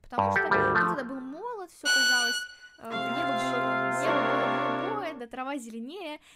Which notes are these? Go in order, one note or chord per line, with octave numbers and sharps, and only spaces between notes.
G2
G4 A4 F#5
G#1 D2 G3
F3 A3
F#6
C3 C4 F4 F5
D4 A#4 C#5